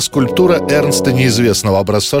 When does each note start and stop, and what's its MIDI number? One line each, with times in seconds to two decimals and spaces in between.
0.14 1.70 42
0.14 1.31 50
0.14 1.31 51
0.14 1.31 71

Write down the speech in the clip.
скульптура Эрнста неизвестного образца